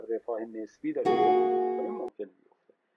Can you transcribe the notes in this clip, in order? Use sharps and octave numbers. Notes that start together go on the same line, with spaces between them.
A#3 F#4 G#4